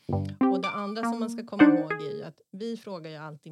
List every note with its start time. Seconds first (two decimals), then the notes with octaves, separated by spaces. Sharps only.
0.09 G1 G2
0.41 C4 G4
0.64 D6
1.03 A#3
1.59 D4 D#4 C5 D5 F#5
1.90 G#4